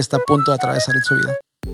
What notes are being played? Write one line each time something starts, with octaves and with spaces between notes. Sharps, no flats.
B4
C#6
E6
F#5
D#5
G#6
F#6
C#5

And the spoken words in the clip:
está a punto de atravesar en su vida?